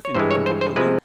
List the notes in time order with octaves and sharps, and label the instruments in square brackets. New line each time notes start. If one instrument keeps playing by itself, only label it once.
[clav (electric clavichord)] C#5
G2 E3 G#3 C5
C#5
C5
C5
C3 F3 G#3 B4